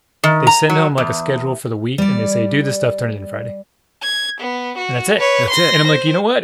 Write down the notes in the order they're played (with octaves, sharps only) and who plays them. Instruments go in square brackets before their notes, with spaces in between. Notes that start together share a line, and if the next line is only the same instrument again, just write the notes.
[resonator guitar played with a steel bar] D#3
A#5
F#3
E2
[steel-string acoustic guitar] G3 D5
[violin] G#6
B3
F#4
B4 C#5
C6 A#6
C5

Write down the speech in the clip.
They send home like a schedule for the week and they say, do this stuff, turn it in Friday. And that's it. That's it. And I'm like, you know what?